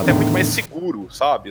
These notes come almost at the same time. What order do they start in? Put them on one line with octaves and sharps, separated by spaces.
D#3 E2 D3 A2